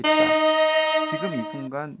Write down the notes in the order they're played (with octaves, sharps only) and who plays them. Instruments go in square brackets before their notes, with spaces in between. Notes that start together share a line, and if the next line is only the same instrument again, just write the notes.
[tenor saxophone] D#4 [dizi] D#5